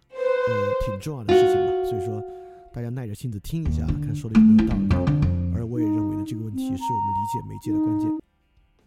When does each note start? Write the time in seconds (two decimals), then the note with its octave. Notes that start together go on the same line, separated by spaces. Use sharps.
0.17 B4 C5
1.29 F4 F#4
3.65 D#2
3.88 D3
4.35 A3
4.59 E4
4.71 G2
4.91 F2
5.07 D3
5.22 F2
5.75 D#4
6.53 C4
6.80 A#5
7.65 D#4